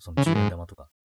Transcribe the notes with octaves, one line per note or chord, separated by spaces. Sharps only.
C#3
E3
G#2